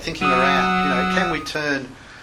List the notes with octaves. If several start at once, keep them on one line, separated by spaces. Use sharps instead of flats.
F#3 F#5 D#6 E6 D#7